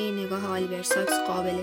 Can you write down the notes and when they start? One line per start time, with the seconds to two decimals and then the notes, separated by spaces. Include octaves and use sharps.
0.91 C5
1.07 D#4 F#5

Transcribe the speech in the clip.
نگاه آلیور ساکس قابل